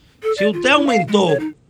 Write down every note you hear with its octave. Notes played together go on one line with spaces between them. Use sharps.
A4
D5
F4
E4
F5
G#3
C#5
D#4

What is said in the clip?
Si usted aumentó